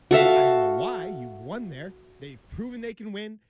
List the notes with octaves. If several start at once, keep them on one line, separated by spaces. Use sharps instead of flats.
F#4 A4 E5 F5